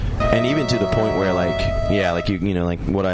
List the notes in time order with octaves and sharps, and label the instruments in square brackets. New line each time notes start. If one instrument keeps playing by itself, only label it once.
[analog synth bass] A2 [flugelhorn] F#3 [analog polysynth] D#5 [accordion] E5